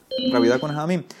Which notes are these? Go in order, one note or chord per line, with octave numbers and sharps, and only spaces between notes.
C5
B3
C4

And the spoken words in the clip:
que Ravidad con Jamim.